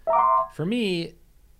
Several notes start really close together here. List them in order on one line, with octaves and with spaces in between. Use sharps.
E5 A#5 D6 F#5 C6